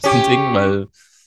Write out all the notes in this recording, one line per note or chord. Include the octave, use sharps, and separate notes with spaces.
C#4 G4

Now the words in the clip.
so ein Ding, weil